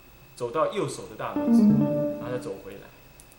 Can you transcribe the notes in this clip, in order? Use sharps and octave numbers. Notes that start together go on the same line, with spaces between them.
D4
A#3
G#3
D3
D4